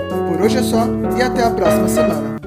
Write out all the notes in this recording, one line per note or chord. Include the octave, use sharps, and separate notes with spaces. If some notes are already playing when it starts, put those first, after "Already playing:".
Already playing: C#5
F#3
A2
A2
F#3
F#3
A2 D#5
A2 D#5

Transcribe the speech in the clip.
Por hoje é só e até a próxima semana.